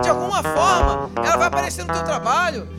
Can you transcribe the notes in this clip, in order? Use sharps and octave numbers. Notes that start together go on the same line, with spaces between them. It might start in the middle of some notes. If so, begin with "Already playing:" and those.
Already playing: B2
D#3
C#3
B2
C#3
A#2
B2
C#3
E3